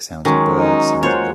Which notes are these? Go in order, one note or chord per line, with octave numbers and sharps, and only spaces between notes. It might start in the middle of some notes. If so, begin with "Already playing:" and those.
D#3 F#3 G#3 C#4
D#4
A#3 F4 C5 C#5 F#5